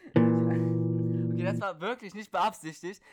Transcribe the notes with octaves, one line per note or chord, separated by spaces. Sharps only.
A#2 E3